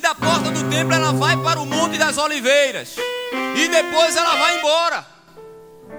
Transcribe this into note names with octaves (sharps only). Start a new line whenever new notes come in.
G#2 C3 F#3 F#6
C#6
G#2 D#4
B4
C4 G4
F4
D#5 F5